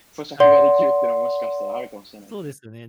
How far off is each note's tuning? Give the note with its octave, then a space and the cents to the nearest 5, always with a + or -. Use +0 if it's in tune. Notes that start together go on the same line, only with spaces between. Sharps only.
D5 -40 F#5 +0 C6 +0